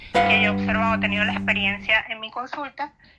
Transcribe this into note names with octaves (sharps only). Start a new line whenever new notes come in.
G2 B4 F5 F#5